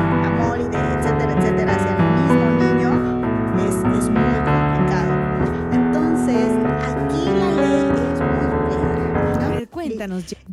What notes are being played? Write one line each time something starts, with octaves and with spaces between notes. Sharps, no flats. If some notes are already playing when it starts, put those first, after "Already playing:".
Already playing: G1 G2 E3
B3
E1
D2
D3
F#3
G2
E3
B3
F#4
B1
A2
F#3
B1
D2
D3
F#3
D2
E1
E2
B2
A3
D2
C#3
G3
C#4
E1
D2
D3
E1
F#1